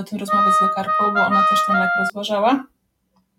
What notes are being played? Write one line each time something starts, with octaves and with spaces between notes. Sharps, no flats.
D#5
D#5
F5
D#5
D#5
F5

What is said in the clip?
o tym rozmawiać z lekarką, bo ona też ten lek rozważała